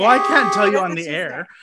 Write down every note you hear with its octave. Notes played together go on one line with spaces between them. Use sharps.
G4 G#4 C#6